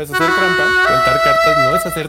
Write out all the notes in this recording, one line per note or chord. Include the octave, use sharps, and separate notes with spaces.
F#4
E4
F#4
E5